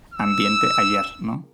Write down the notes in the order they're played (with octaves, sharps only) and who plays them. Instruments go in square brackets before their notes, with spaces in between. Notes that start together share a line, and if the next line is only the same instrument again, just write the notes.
[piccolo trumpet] E6